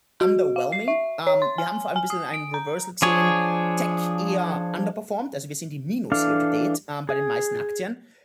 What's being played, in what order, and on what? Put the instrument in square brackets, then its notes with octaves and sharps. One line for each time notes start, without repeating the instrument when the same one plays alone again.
[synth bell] F#4
F5
C7
E5
C#5
C6
G#5
G#5
D#6
D7
A#5
[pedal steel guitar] F3 D4 G#4 C#5
E3 D4 A4 F5
G#4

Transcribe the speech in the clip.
underwhelming. Ähm, wir haben vor allem ein bisschen ein Reversal gesehen. Tech eher underperformed, also wir sind im Minus year to date ähm, bei den meisten Aktien.